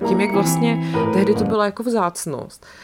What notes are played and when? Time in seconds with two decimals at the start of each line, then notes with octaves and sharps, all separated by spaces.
0.01 G3 A#3 E4 A#5
0.20 C#7
0.34 E3 C4
0.94 A2 A#4 B4
1.35 F#1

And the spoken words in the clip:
Tím, jak vlastně tehdy to byla jako vzácnost,